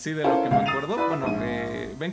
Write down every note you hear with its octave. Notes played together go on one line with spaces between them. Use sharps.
C#4 E4 F4 A4 A#4 C5
C#2 F5
D#6 A6 C7 D#7 F7
E4 B4 D5 B5
E5
A#1 G#2 D#7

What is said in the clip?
sí, de lo que me acuerdo, bueno, que ven